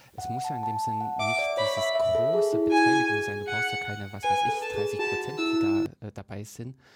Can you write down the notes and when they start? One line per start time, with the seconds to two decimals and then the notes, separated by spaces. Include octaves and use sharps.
0.18 F#5
0.44 A5
0.63 A5
1.00 F#5
1.19 E5 D6
1.39 D5
1.57 C#5 B5
1.77 E5
1.95 E5
2.15 A4
2.34 G#4
2.53 E4
2.72 F#4 G#5
3.09 G#4
3.47 F#5
4.23 B4 G#5
4.49 A4
4.62 A5
4.75 G#4
4.99 F#4 A5
5.38 E4 E6